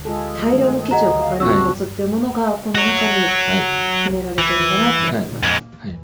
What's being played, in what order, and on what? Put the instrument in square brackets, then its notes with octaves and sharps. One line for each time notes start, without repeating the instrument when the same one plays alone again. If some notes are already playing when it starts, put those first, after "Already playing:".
[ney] G#3 [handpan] F4 G#4 A4
[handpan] D#3 A3
[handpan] F#4 G#4 [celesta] D#5 F#5 A#5
[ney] F5
[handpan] C#3 C4 D4 [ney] F#4 [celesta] E6
[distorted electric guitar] F#4 C#5
E3
F2 G#3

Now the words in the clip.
大量の記事を書かれるコツっていうものがこの中にはい。秘められてるんだなと思いました、はい。